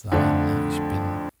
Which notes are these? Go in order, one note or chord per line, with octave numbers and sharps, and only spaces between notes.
F2 D3 F3 A3 D4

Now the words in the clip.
Sein, ne? ich bin.